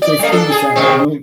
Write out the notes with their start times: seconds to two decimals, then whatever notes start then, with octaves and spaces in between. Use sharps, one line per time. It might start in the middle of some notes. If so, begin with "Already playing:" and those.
0.02 D5
0.19 G3 A3
0.32 D4 A4
0.51 G#4
0.76 C3 D#3 C4